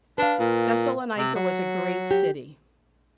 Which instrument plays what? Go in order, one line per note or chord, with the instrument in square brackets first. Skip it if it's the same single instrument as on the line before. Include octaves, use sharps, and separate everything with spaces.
[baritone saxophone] D4 [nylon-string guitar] B4 F5
[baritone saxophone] A#2
C3
F#3
[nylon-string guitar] G4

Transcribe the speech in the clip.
Thessalonica was a great city.